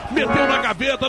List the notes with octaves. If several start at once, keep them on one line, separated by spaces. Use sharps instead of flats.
A3
A#3 C#4 F4 G#4 C#5 F#5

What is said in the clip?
meteu na gaveta